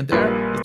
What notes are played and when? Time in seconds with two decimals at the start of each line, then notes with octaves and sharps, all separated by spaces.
0.12 A#1 A#2 G3 A#3 B4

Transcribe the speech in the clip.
and there. That's